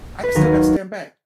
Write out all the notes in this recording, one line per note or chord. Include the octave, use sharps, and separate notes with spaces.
B4
D#2 D#3 F#3 A#4